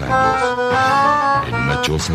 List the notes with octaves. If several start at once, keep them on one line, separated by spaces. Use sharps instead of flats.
C4 C5
A4
A#4
B3 B4
B3 B4
C4 C5
C#4 C#5
D4 D5
C#4 C#5
A#3 A#4
B3 B4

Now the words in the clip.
años, en una choza